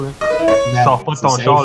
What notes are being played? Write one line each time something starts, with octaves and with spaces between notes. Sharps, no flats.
D#5
B4
E4
C#5